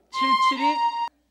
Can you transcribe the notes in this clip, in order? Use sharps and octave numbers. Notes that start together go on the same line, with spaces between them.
C6
A#5